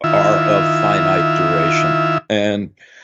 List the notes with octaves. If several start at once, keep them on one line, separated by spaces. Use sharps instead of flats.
D#3 E4 F4 E5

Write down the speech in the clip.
are of finite duration. And